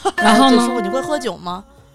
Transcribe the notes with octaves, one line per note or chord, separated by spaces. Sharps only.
F4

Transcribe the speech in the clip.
然后呢你会喝酒吗？